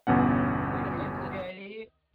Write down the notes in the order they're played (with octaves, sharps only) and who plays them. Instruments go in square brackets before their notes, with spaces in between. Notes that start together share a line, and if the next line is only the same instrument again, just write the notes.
[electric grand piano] G1 E2 B2 C#4 F#5